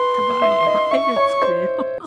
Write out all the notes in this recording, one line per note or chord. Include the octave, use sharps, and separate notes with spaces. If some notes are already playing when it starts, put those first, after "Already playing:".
Already playing: B4 C6
E5
D#5
E5 C#6
C#5
C5